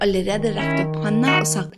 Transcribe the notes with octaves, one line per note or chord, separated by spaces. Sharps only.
D#3
D#3 C#4 E4
D#4 F#4